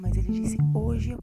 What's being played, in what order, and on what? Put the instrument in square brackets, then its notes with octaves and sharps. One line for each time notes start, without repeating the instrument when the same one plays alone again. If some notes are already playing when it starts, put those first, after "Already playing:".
[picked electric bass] G#1
A3
D3
D#1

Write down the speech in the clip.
mas ele disse: Hoje eu